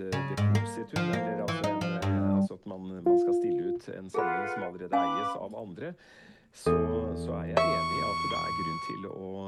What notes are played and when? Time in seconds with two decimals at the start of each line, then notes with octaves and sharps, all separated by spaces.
0.12 C#3
0.37 G#2
0.55 A#3
0.96 F3
1.13 A#3
1.48 E3
1.64 D#4
1.81 F3
2.02 G2
3.06 F4
4.14 F4 G#4 A4 B4 F#5 B5
4.92 C#4 B4 F5 G#5 B5 D6
6.66 E2 A4
7.57 E5 C#6